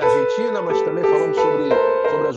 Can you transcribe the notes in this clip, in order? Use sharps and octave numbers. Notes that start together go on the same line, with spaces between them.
A4 B4
G4 A4
G4 A4
A4 B4
A#4 C5
A#4 C5